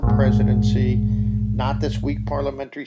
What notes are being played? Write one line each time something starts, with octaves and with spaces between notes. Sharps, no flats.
A#1 G#2